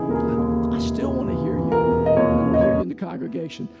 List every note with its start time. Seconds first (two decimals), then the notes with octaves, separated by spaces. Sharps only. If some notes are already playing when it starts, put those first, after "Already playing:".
Already playing: C#3 E3 D#4 E4 G#4
0.08 D#2 A#4
0.14 G#4
0.38 D#2
0.68 E1
0.97 C#3
1.27 E3
1.57 E3
1.72 A#4
1.86 E1
2.06 D#5
2.16 D#2 C#5
2.46 C#3
2.54 D#5
2.61 C#5